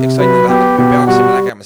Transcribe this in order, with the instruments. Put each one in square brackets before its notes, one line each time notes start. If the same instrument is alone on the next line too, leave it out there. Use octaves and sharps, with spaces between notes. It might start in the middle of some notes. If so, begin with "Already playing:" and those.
Already playing: [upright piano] C3
[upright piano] F#3 [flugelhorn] B4
[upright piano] B3 [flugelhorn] G4
[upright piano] B2 [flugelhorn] G4
[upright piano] G3 [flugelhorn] F#4